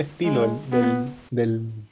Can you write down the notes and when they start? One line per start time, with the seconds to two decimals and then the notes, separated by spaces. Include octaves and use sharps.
0.24 G#3
0.72 B3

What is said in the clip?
estilo el- del, del-